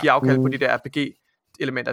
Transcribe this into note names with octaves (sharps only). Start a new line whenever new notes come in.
C3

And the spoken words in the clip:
give afkald på de der RPG-elementer.